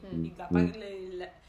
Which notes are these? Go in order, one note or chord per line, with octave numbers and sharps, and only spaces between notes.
E2
F2